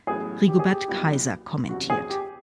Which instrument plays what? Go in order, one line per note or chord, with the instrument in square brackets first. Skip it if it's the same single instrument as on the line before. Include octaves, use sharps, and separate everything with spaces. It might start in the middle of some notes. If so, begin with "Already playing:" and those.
[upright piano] A1 A2 F#3 B3 [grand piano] G#4
[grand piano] G4
G#4
G4
[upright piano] C2 A#2 F#3 B3 D#4
[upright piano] F#1 E2 C3 [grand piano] F#4
[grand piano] G#4
G4